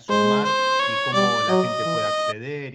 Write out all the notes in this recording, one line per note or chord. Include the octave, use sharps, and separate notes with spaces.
G#3 C5
C5
C#5
G3 D5
F#3 D#5
E3